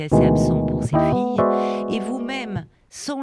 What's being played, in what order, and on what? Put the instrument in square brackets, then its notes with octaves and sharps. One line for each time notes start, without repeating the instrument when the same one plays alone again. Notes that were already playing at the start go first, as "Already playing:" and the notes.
[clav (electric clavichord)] D2 B2 D#3 E3 G#3
D#2 E4 G4 D#5 G5
B3
G#3 B3 F#4 C5 D5 E5